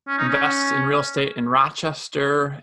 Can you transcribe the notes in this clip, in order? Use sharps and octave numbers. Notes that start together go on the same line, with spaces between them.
C#4
D#4
C#4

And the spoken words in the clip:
invest in real estate in Rochester.